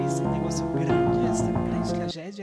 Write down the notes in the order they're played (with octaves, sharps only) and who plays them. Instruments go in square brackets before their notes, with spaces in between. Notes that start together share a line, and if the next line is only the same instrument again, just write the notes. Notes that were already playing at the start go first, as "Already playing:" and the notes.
Already playing: [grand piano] C#3 F4
E3
C#2
E3
E3
C#3
A#1 F4
A#1
A2
A#1
A#1
A2
F3